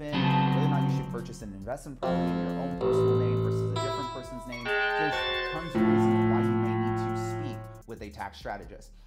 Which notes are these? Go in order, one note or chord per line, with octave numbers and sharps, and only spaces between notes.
C#3 F#3 B3 C4 F#4 A5
F2
A1
E4
C#6
G#3 G5 A5
F#4 C5 A6
A2 F3